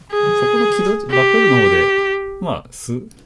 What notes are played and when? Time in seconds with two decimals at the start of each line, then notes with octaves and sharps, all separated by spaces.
0.11 G#4
1.11 G4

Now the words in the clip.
そこの起動バックエンドの方でまあ数